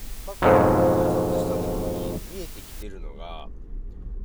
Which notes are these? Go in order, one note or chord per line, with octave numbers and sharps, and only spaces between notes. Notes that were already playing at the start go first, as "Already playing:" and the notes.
F2 G#2 B2 F3 F#3